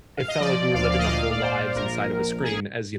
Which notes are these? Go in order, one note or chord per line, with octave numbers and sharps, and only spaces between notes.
F5
D#5
F3 D5
D2 F5
D5
D#5
A#2 F5
D5
A#2 C5
A#1 A#4
A#1
G#4